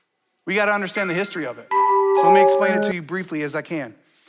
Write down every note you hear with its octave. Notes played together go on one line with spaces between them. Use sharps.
F6 C7
G4 A5 B5 B6
C#5 G#5 A#5
G#3 F#6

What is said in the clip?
We got to understand the history of it. So let me explain it to you briefly as I can.